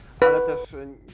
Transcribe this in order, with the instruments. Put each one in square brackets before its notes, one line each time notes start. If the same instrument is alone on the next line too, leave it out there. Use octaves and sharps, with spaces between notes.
[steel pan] B4